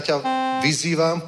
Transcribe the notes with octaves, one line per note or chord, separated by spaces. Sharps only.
C4